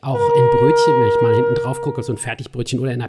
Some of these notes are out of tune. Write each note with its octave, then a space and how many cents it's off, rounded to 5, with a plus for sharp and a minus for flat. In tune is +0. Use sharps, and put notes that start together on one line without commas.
A#4 +20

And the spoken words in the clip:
Auch in Brötchen, wenn ich mal hinten drauf gucke, so ein Fertigbrötchen oder in einer